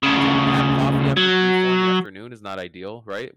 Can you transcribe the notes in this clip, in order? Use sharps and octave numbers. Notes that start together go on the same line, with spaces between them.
D2 C#3
F#3